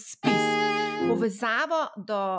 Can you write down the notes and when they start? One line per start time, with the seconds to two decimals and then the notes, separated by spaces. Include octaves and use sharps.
0.24 D#3 A#3 D#4 G4 G#4
0.99 F3 C4 F4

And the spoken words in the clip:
SPIS. Povezavo do